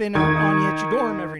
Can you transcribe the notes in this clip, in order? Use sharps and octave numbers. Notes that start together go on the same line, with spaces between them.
D#3 G#6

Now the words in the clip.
in on, on you at your dorm every